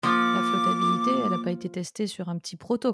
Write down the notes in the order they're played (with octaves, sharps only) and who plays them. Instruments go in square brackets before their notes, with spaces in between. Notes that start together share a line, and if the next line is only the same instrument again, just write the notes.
[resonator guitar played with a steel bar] F3 [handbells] A#3 A6 C#7 [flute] D6